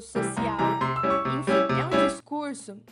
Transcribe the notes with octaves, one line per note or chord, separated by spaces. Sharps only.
C3 E3 G3
C2 A#5
C3 E3 G3 A#5
C3 C6
E6
G3 C#4 E4
C#6
C3
G3 C#4 E4
C3
G3 C#4 E4